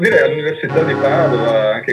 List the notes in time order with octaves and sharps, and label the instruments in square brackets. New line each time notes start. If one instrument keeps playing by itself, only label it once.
[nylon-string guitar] A#4
[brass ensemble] G#2 [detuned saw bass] C#3 [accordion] B3 C#4 F#4